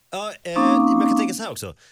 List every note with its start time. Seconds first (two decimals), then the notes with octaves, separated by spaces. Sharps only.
0.56 A#3 C4 C#4 D#4 F5 D6